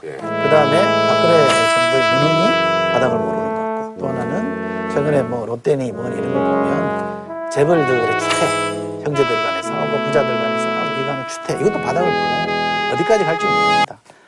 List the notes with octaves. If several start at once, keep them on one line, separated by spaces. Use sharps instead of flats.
A2 E3 G#3 E4
F#2 C#3 E3
A3
F#2 E3 A3
F#2 C#3 G#3
C#4
E4
G#2 E3 G#3 F#4
E4
E4
B2 A3 E4
E2 B2 G#3 F#4
G#4
G#4
G#4
E2 C#3 G#3 G#4